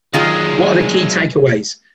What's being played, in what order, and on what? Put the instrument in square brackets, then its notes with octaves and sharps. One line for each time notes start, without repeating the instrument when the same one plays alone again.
[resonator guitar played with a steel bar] D#3 F4 G#4 [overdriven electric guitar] F#3 G#3